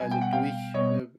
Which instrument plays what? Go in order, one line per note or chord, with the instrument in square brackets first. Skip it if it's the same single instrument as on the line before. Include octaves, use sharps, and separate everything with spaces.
[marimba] B2 G3 B3 [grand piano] G#5
[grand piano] G5
F#5
F5 G5
[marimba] B2 G3 B3 [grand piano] C#5 D#5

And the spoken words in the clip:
also durch äh,